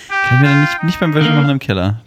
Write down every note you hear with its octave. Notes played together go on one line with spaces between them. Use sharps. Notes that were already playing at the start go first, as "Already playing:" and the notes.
G4 G5
F4
D#4
D3 A#3 F5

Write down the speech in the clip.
kann ich mir dann nicht, nicht beim Wäsche machen im Keller.